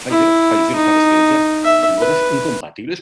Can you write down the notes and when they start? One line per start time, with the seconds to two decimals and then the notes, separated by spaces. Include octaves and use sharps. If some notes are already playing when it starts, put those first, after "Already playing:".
0.10 E4
0.76 D#4
1.64 E5
1.98 B4